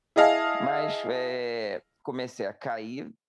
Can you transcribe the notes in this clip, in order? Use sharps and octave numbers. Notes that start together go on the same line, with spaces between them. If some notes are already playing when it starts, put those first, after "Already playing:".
E4 G#4 D#5 F5 A5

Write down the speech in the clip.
Mas é, comecei a cair.